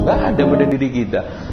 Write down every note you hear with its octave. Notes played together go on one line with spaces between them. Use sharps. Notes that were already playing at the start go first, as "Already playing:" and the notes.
Already playing: G#2 F3 G#3
C#5
F2 C#3 F3 G#3 D5
D#5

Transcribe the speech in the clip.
Nggak ada pada diri kita.